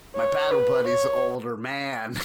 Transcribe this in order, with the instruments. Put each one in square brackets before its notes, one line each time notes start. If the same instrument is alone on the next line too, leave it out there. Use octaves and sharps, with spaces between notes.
[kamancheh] C#5
B4
C#5